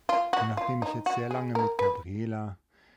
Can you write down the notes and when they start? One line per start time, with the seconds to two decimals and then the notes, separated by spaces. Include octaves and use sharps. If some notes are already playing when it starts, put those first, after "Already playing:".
0.09 F4
0.33 F#4
0.57 F4
0.82 D#4
1.06 F#4
1.31 G#4
1.55 A#4
1.79 B4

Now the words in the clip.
und nachdem ich jetzt sehr lange mit Gabriela